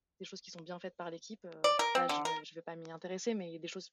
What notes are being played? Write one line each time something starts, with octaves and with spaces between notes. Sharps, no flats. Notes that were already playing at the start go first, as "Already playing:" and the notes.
D5
A#4
C4
D3
A#4